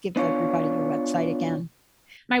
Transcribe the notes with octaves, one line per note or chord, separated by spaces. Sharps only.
B3 D4 F4 C#5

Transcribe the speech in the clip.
give everybody your website again. My